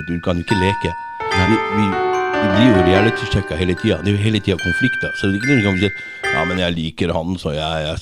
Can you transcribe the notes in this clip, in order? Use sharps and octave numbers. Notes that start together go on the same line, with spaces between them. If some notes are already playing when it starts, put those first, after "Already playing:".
Already playing: F#6 A6 D#7
A#5 F#6 A6
A4
G4 A5 D#6 A6 C7 G7
A4
A4
F#4
C6 G6 D7
D4
D4
D#4
F#4
G4 C6 G6 A#6 F#7
C6 F#6 A6
G6 D7 G7
F#6 A6 C7
G4 D#6 A6 C7 G7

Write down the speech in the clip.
Du du kan jo ikke leke. Vi, vi, vi blir jo reality-sjekka hele tida. Det er jo hele tida konflikter. Så det er ikke noe vi sier ja, men jeg liker han, så jeg, jeg